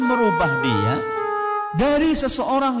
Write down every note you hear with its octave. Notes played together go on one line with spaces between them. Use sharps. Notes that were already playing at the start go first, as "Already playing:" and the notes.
Already playing: A#4
G#4
A4
G#4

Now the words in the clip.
merubah dia dari seseorang